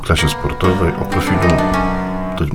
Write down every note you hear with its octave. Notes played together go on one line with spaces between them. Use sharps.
A#3 B3
B3
G3 A#3
B3
D3 C4
D4
F#2
D#4
F#3 D4
C#4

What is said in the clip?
klasie sportowej o profilu, to